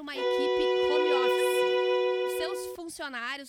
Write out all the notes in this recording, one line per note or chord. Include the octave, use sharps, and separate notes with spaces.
F#4 B4